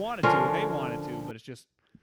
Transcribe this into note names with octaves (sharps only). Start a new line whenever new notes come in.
D3 F3 C#4 A#4